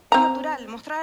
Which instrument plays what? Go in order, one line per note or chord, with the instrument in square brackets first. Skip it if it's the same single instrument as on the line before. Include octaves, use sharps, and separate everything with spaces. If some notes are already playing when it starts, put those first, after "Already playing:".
[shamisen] C4 A#5